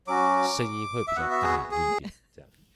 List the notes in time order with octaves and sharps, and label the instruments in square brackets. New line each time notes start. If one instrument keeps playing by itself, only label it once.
[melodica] F#3 C#4 F#4 D6
E5
B3 F#4 F#5
E5
G#4
G#4